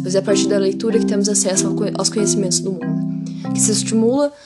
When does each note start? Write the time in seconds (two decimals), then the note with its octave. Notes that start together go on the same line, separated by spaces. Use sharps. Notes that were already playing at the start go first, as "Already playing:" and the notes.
Already playing: D3 F3 C4
0.27 G3 C4 E4 G4
0.91 G3 C4 G4
1.54 E3 B3 E4 G4
2.18 E3 B3 F4
2.81 E3 G3 C4
3.44 C3 G3 C4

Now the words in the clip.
pois é a partir da leitura que temos acesso aos conhecimentos do mundo, que se estimula